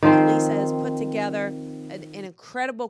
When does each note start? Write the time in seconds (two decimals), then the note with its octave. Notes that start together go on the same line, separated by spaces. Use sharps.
0.03 D#3 F3 C4